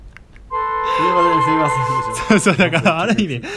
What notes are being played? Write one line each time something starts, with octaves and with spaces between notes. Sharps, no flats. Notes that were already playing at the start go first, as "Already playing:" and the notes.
A4 B4 A5 C6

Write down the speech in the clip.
すいませんすいませんでしょそうそうだからある意味